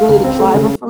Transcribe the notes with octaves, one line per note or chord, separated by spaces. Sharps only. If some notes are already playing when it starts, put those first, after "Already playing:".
Already playing: F5
C#2
C4
A3
C#3